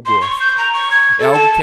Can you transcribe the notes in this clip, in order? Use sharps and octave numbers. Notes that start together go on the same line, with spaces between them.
C6
C#6
G6
A#5
C#6
G#6
A4
A5